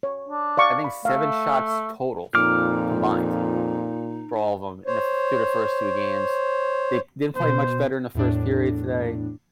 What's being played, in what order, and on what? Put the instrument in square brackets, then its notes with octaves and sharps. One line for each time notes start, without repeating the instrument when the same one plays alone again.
[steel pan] C#5
[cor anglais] D4
[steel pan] D5 F5 C#6
B5
[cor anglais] A3 [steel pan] F5
[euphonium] F2 [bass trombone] A#2 [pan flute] D#4 [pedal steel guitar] D6 F6
[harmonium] C5 C#5
[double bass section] B2 [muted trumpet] C5
[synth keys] E2 A2 D4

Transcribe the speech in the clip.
I think seven shots total combined for all of them in the, through the first two games. They didn't play much better in the first period today.